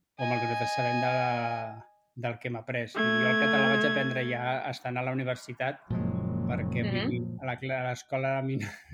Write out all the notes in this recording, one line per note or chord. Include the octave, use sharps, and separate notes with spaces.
D#5 G#5
A3 G#6
F#1 A#2 F3 F#3 G#3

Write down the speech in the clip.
o amb el que nosaltres sabem de la, del que hem après. Vull dir, jo el català vaig aprendre ja estant a la universitat perquè Mhm. -hmm. a la- a l'escola a mi no,